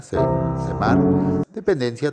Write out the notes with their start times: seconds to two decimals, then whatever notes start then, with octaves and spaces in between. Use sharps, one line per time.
0.15 C2 C3 E3
0.86 G1 F#2 C#3 F#3 A3